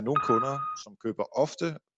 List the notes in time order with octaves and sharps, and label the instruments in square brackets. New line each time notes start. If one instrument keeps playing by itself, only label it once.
[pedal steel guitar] D#6